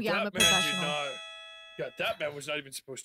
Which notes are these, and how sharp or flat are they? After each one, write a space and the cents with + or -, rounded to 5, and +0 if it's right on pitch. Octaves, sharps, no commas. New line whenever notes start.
E5 -20 G#5 +20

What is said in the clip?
yeah, I'm a that man did professional. not- yeah, that man was not even supposed